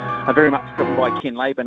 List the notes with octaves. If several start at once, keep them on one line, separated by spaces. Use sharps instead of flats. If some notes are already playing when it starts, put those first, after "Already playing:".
Already playing: C2 B2 G#3 B3 C#6
D6
D6
G#2 F3 G#3 B3 C6
C#6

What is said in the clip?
uh, very much driven by Ken Laban.